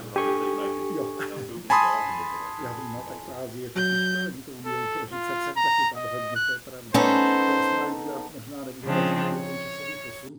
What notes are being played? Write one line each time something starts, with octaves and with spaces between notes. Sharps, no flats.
D4 G4 A4 G#5 C#6
G#5 A5 B5 C6 D#6
F#3 G6
A4
F4
A#5
D#5
F#6
B3 C#4 D#4 A4 C5
C#3 F3 G#3 C4 D4
C#5